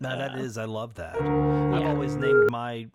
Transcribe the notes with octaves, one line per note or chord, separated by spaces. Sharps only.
D2 A#4
G#4 A#4 F6